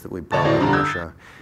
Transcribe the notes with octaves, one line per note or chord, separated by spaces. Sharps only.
D2 C#5 D#5 A5 A6
G#1 A2 F#3 C5 D5 A#6
G2 D3 D4 A#5
D#6 E6 G6 G#6
A6